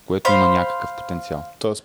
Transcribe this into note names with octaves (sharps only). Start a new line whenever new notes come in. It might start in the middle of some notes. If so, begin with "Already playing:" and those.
C5 F5 B5